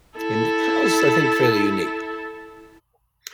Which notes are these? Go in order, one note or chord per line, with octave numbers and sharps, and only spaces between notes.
E4 A4